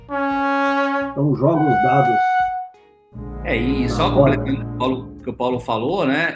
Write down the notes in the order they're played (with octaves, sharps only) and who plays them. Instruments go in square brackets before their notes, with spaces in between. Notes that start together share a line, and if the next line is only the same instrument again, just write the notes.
[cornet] C#4
F#5
[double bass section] A#1 D3 G#3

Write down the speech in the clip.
Então, joga os dados. É, e só completando o que o Paulo falou, né?